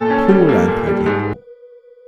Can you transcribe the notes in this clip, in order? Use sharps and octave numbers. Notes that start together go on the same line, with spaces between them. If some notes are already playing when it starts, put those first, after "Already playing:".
Already playing: A#2 A4
C#4
G3
A#3
A#2
G3
G#2